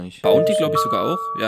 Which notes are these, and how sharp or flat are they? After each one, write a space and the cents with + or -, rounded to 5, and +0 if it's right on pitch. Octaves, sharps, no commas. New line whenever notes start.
A4 +40 D#5 +0
C#6 +45 E6 +5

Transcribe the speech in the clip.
nicht. Bounty, glaube ich, sogar auch. Ja,